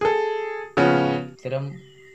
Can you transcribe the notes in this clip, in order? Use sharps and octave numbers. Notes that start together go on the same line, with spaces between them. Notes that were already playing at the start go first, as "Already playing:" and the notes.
G#4 A4
C#3 F3 B3 C#4